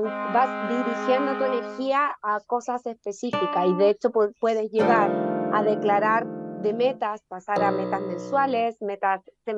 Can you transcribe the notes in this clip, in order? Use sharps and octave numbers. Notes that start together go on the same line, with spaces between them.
G#3 C4
D4
D#3 F3 G3 A3 D4 D#4
B1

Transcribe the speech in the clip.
vas dirigiendo tu energía a cosas específicas y de hecho puedes llegar a declarar de metas, pasar a metas mensuales, metas